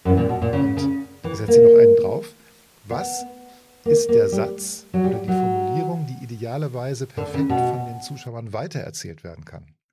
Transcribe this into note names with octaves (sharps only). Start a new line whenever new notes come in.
F#2
A#2
B2
A#2
C#3
C#3
E3
A#3
B3
A#3
A#3
G3
F#3
G3
F#3
D3
C#3
B2